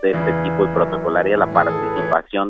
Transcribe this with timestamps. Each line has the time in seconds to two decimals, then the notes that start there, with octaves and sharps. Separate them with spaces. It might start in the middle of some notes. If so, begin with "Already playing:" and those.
Already playing: D5
0.13 E2 C#3 E3
0.73 F#2 E3
1.35 A2 E3
1.55 G#4
1.68 A4
1.82 B4
1.96 E3 C#5